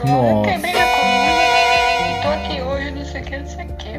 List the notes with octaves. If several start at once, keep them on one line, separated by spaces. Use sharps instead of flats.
B4 F5 F#5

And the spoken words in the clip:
Eu Nossa. quebrei minha coluna e tô aqui hoje, não sei o que, não sei o que.